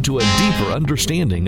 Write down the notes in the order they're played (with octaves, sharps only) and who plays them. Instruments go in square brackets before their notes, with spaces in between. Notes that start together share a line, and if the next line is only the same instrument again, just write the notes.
[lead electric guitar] G#3 [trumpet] C4
[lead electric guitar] G#3